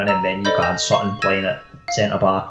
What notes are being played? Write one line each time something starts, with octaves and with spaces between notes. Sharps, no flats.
A#5 E6
A4 C5 D5 D#5 B5 G6
G6 A#6 F7
F5 C#6
E6 G#6 A#6 D#7 E7
F5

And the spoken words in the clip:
in, and then you had Sutton playing at centre back